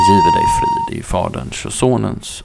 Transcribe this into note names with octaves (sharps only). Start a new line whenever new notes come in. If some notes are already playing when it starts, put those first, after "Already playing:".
Already playing: A#5